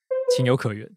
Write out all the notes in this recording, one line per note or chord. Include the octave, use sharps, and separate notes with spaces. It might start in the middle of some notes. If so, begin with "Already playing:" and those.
C5
B4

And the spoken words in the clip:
情有可原。